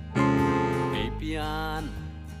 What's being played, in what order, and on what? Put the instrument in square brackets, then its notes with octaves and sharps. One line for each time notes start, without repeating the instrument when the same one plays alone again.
[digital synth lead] C3 [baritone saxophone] F3 [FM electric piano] G#3 C#4 C6 [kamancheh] G#4 A4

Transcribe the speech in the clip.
Apian